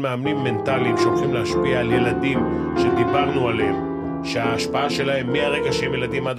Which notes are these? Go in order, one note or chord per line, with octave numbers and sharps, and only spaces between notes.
G#2 E3 G#4
G4
G#2 E3 G4
F#4
F4
F4
D2 D3 F3
D2 D3 F3
D#2 C#3 F3 F#4
D#2 C#3 F3
F2 C#3 F3 F4
F#4
F4
F#4
F2 C#3 F3
C#2 C#3 E3 G4
C#2 C#3 E3
E2 C#3 F3 A4
E2 C#3 F3
D2 D3 F3 A#4
B4
A#4
D2 D3 F3 A4
D3 F3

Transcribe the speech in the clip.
מאמנים מנטליים שהולכים להשפיע על ילדים שדיברנו עליהם, שההשפעה שלהם מהרגע שהם ילדים עד